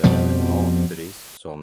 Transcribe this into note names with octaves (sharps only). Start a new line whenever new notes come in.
F2 B2 F3 G3